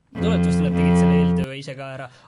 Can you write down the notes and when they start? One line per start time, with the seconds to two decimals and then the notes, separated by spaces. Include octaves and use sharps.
0.15 F2
0.72 F2